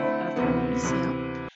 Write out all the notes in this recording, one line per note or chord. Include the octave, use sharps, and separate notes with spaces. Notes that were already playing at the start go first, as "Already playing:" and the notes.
Already playing: D3 A3 C4 E4
D2 C3 E3 B3
C3 E3